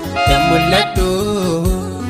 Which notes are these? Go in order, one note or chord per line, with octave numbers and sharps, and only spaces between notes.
F5 D#6